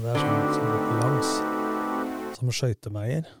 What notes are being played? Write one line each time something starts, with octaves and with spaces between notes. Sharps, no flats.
D3 A3 C4 D#4 F#4 G4 A4 B4